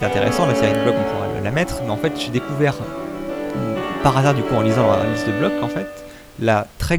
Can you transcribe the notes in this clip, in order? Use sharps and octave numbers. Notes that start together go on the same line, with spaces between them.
F#2 C#3 G3 B3
A3 C#4
D2 C#3 G3
E2 D3 F#3
G2 F#3
C#4 E4
C#4 E4
D4 F#4
D2 C#3 E3
D2 D3 G3 C#4 E4
B3 D4
G2 E3 G3 C#4 E4
D4 F#4
C#4 E4
G2 D3 G3 B3 D4
C#4 E4
F#2 C#3 G3 D4 F#4
E4 G4
F#2 D3 G3 D4 F#4
C#4 E4
E2 B2 F#3 A3 C#4
B3 D4